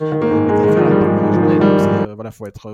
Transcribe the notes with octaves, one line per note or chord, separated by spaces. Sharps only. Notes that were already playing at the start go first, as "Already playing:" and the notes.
Already playing: D#3
D#3
A#3
G#2
G#2 G#3
G#3
D#3
F3
D#3 G3
G#2 G3
G#2
F3
D#3
D#3 G3
G#2